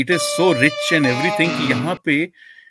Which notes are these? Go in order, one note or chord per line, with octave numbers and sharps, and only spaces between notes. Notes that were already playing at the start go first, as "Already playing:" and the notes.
D5
D#5 G#5
B2 D3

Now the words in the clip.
It is so rich and everything कि यहाँ पे